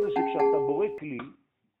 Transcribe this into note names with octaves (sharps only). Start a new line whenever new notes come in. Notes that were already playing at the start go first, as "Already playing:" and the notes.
Already playing: G#4
C#4 F#5 A5
G#4 F#5 A5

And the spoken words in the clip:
זה שכשאתה בורא כלי,